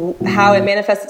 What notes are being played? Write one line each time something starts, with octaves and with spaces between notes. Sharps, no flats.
A#2 G3 A#3 E4 F#4